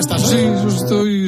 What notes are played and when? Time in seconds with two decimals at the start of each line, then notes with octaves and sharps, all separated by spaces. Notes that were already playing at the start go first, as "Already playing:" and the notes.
Already playing: D4
0.10 B2
0.27 B3
0.44 F4
0.60 B2
0.77 B3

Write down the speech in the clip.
estás hoy. Sí, estoy,